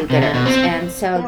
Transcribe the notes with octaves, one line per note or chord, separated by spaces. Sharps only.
C3
D3
B2
C4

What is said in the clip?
Do Gooders. And so yeah.